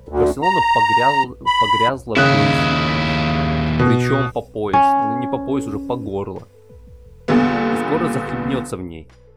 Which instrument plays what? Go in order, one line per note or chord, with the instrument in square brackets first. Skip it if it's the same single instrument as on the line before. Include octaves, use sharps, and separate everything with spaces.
[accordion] D2
A#5
B5
[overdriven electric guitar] D#2 E4 [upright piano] C#3 F#6
[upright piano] B2
[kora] C#4
[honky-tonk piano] E2 A#2 D3 G3 B3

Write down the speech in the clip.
Барселона погряз... погрязла в грязи. Причем по пояс. Ну не по пояс, уже по горло. И скоро захлебнется в ней.